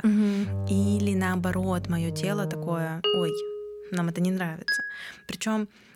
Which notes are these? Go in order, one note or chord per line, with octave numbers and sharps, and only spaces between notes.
G2
G1
D#3
G#4
G#6